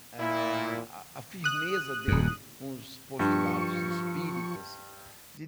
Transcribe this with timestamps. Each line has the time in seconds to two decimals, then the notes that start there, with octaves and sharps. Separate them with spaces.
0.19 A#2 E4
1.44 D#6 F#6
2.08 D#1 F#2
3.19 G2 F3 C#6